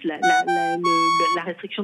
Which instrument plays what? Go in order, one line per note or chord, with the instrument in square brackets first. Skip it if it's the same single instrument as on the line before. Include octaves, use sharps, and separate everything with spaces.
[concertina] F#5
G5
C#6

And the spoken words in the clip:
la, la, la, la restriction